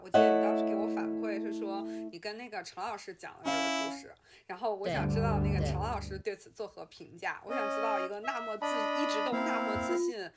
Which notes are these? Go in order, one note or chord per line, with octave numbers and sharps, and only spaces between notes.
A3 E4 C#5 D#5 F#5
C#4 E4 F5
D2 G2 D3 G3
C#4 D#5
E5
D4 D#5 A5 B5
A#3 C4 E4 F5 A#5
F4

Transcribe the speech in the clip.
我记得你当时给我反馈是说，你跟那个陈老师讲了这个故事，然后我想知道那个对陈老师对此作何评价。我想知道一个那么自一直都那么自信，